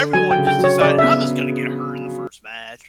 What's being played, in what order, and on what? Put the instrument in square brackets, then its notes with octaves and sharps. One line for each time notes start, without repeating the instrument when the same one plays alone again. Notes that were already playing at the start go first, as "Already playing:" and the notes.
Already playing: [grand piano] D3
[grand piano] F#3 [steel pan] G#5
[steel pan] G5
[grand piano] C#3
[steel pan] G5
[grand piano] F#3
[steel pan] C#5
[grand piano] C#3 [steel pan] D5
[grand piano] B3 [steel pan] E5